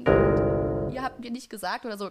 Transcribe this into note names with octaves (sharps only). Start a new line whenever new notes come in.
G1 C2 G#3 A#4